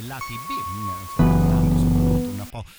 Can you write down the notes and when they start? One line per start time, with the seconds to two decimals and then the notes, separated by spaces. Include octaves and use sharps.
0.21 C#6
1.19 F#1 E3 B3